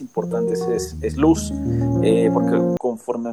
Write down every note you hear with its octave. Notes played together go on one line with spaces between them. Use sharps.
F3
A#4
F#4
F#4
D#2
D#2
D#2
D#2
G#3
C#4
A#2
C#4
F3
F3
C#4
A#3
F3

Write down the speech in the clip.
importantes es, es luz. Eh, porque conforme